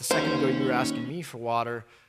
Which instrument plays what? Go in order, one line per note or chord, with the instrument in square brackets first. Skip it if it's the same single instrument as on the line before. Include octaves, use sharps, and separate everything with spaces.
[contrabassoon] D#2 [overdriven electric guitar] C#4 [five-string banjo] C5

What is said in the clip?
A second ago, you were asking me for water.